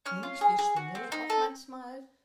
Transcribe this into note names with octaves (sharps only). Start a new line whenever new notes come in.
C#4 F6
F4
G#4
G#4
F#4
C4
D#4
A4